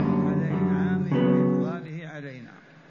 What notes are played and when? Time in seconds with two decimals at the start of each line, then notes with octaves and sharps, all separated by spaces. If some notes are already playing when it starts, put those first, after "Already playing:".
Already playing: F#2 D3 G3 A#3 C#4
0.50 F#2 D3 G3
1.12 C#3 F#3 B3